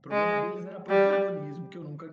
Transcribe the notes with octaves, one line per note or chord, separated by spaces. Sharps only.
G#3
G3